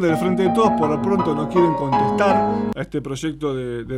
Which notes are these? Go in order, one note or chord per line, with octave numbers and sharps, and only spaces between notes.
A#2 D#5 G5
A#2
A#2 D#5 G5
A#2 E5 G#5
A#2 B5 D#6
A#2
A#2 B5 D#6
C#4
C#4 A#5 C#6
C#4
G#2 G#5 B5
G#2
G#2 E5 G#5
A#3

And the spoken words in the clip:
Del Frente de Todos, por lo pronto, no quieren contestar a este proyecto de, de